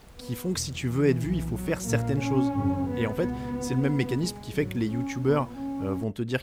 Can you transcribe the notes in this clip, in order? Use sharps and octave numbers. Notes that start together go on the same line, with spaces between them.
B3
F#1 E2 B2
E3
B1 A#2
F#3
A#1 A#2 A#3
C#4
G#1 F#2 C#3
B3
C#2 B2 B3
C#2 B2
G#3
G#1 G#2 F#3
C#4
A#1 A#2 B3
C#4